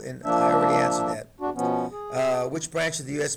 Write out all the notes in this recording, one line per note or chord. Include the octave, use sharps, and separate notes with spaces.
F3 A#3 D4 E5
E2 D4 F#4
B2 F3 B3 C#4
G#4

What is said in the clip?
And I already answered that. Uh, which branch of the U.S.